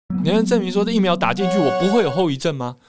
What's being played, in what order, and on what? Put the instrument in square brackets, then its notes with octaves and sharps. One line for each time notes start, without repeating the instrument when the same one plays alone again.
[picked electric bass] F#3 A#3 B3
[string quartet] C#5 F#5